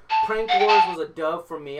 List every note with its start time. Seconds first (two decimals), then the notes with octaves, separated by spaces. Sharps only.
0.11 A5
0.49 F#5
0.59 G5
0.68 A5